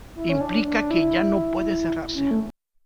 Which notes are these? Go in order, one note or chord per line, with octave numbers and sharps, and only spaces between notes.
E4
C#4
D4
D4
E4
C#4
A3